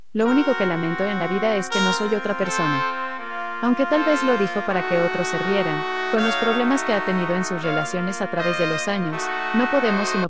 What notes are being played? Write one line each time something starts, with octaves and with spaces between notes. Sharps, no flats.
C4 F#4 A#4
C4 F4 A#4
A4 C5
A#3 F4
A4 C5
A3 D#4 F#4
A#4
A3 D#4 F#4 C#5 F5
A#3 F4 C#5 F5
C5 D#5
A3 D#4 F#4
C5 D#5